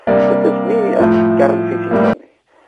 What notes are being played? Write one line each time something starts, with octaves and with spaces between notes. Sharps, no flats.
C3 G3 A#3 D4 D5
A2 F3 A3
A2 G3 A#3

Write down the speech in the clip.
Dit is nie um kernfisika nie.